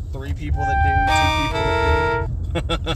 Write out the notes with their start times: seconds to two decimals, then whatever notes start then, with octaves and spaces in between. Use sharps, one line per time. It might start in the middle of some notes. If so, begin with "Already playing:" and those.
0.56 G5
1.07 D#4 D6
1.53 E4 A4 A#4